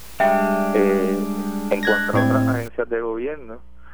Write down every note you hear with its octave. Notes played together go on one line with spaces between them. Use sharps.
G3 G#3 D4 E5 G5
F#6 G#6 A#6
A2 C4 G#6